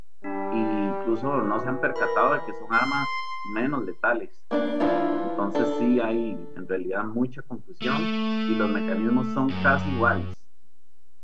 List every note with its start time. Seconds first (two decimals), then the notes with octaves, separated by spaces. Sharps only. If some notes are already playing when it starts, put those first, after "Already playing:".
0.24 G3 D4
1.22 C#4 F#4
1.55 E3
1.96 A#4 B5
2.72 C6
4.51 A#3 D4 D5
4.80 E3 F3 D4 E4 F4
5.55 D4 A4
7.82 A3
9.50 F#2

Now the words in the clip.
e incluso no se han percatado de que son armas menos letales. Entonces sí hay en realidad mucha confusión y los mecanismos son casi iguales.